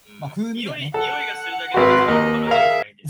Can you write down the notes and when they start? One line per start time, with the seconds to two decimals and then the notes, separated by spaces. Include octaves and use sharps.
0.94 A4 F#5
1.74 G#1 F#4 B4 C6
2.08 D#2 D#5 A#5
2.47 G#4 A#4 E5 F5